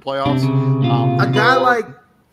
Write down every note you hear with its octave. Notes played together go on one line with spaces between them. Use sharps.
C3 C4 D4
C#3
A#2 C#3 F4
F4 B4